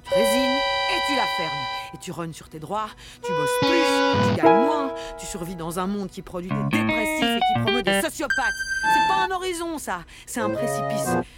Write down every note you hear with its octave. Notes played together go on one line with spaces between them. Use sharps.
C#5 G5 B5
B4
C#4
G2 A#2
E4 A#4 G#5
C#2
A2
D#4
A#3
F#5
A#2
G4
G3
G6
A5
A2 C5
C#3 D#5
E2 A#2 F3 B3 F#4 C5